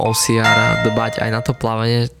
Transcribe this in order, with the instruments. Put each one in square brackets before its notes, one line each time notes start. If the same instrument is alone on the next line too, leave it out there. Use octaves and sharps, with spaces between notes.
[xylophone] A5 [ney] C6
[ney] D#5 [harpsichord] F5 [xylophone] A#5 A#6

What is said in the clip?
OCR dbať aj na to plávanie.